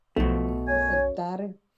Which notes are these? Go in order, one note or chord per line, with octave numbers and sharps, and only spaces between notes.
B1 B2 F3 A3
F#2 C#5 G#5